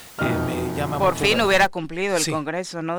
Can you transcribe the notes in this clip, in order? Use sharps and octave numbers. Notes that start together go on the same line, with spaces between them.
E1 F2 B2 D#4 D#5 F6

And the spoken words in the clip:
Eh, me llama Por fin hubiera cumplido el Congreso, ¿no?